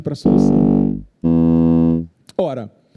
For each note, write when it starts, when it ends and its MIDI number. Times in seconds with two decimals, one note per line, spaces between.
0.25 0.99 31
1.24 1.99 40